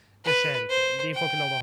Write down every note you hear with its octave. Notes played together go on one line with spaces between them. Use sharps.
B4
C5
G5